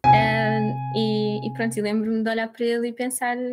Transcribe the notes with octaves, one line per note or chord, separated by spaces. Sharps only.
C3 G#5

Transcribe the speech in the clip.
E, e, pronto, e lembro-me de olhar para ele e pensar: